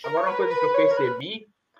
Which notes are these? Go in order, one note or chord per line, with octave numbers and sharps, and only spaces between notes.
A#4
C#5
B4
A#4
B4
C#5
A#4
B4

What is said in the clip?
Agora, uma coisa que eu percebi